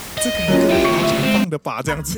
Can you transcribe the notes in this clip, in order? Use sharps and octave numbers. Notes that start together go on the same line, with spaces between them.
D#5
F#3 A#3 C#4 F4
C#2 E4 G4 G5
D2 C3 C#6 C#7
E5
G#3 C4